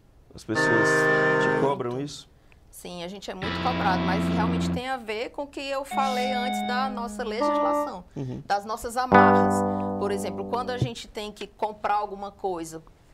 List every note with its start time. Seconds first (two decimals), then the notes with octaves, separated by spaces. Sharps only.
0.56 C3 D#3 A6
3.43 F2 E4
5.91 G#3 F#5
7.40 D4 A#5
9.12 G2 B3